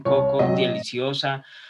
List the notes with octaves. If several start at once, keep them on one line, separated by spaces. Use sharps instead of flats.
C2 C#5
C3 F#3 D#5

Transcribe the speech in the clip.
coco deliciosa.